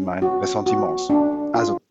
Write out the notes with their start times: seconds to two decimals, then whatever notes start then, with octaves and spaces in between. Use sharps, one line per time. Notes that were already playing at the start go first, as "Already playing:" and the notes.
Already playing: C#4
0.22 F#4
0.66 F#4
1.10 D4
1.54 F4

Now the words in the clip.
meinen Ressentiments. Also